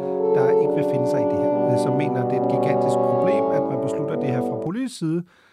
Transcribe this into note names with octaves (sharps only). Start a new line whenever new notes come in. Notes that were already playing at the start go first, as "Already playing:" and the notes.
Already playing: C#3 F#3
A4
D4
B2 G3
C#4
A2 G3
B3